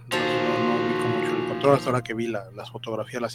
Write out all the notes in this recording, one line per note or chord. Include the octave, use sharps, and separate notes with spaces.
D#2 F3 F4 F#4 G#4 A4 C5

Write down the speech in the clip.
Entonces no, no ubico mucho el control hasta ahora que vi la, las fotografías, las